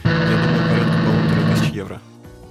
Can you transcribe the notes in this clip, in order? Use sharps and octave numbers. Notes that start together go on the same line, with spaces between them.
D2 E3